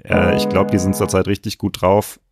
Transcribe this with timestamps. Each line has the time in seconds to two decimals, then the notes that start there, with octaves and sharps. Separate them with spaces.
0.11 D3 G#3 B3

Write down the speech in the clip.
Äh, ich glaube, die sind zurzeit richtig gut drauf.